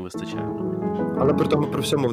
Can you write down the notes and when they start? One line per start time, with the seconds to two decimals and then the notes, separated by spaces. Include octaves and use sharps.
0.14 E3 A3 A4
0.31 A2
0.37 G#3 G#4
0.48 A2
0.60 F#3 F#4
0.65 E3
0.82 F#2 G#3 G#4
0.99 E3 B3 B4
1.16 F#2 A3 A4
1.33 C#3 G#3 G#4
1.50 E3 G#3 G#4
1.68 A2
1.73 A3 A4
1.84 A2